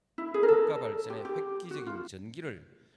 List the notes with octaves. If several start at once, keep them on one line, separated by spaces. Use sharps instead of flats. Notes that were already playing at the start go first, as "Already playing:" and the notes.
E4
G#4
A#4
A4
G4
G4
F#4
F4